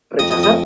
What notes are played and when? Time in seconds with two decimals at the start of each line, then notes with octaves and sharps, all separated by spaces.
0.19 F2 D#5 D#6
0.31 D#5 D#6
0.37 F2
0.43 D#5 D#6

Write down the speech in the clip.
rechazar.